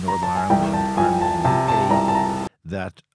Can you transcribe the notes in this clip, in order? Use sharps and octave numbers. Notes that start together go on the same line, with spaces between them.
A#5
A5
G#5
C2 G5
A5
F3 G#5
A5
C3 A5
A5
C2 A#5
A5
A#5